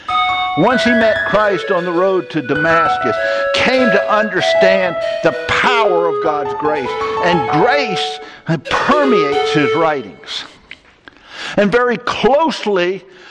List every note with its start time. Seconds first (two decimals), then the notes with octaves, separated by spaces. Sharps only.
0.08 F#5 D#6
0.29 C#6
0.70 E5 F#6
0.86 G#6
0.91 E5
1.01 A6
1.16 G#6
1.32 B4
1.47 A4
1.62 C#5
1.77 B4
1.94 B4
2.55 F#6
2.70 E6
2.85 F#5
3.01 E5
3.16 C#5
3.73 B4
3.78 C#5 E5
4.39 E5 F#5
4.55 G#5
4.70 D#5
4.86 E5
5.02 D#5
5.32 B4
5.63 G#4
6.25 F#5
6.45 A5
6.65 G#5
6.76 B4
6.85 A4 B5
7.01 C#6
7.17 A5
7.32 G#5
7.48 F#5
8.65 C#5
8.70 B4
8.91 F#4
9.01 G#4
9.32 A4 F#5